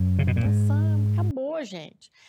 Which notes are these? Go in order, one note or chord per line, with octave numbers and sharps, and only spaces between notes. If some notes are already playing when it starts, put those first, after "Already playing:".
Already playing: F#2
C#3
B2
A#2
G#2